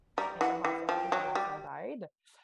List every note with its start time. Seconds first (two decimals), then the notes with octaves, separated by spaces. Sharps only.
0.18 G3 A#5
0.41 E3 F#5
0.64 E3 G5
0.88 F3 G5
1.12 F#3
1.35 G3